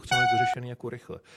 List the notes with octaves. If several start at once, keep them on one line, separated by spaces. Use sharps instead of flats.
F#5